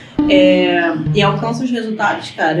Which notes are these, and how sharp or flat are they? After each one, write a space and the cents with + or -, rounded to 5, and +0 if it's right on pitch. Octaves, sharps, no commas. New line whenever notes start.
D4 +15
D#3 -30